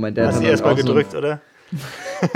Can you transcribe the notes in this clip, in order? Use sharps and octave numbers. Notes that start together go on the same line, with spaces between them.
G2 E4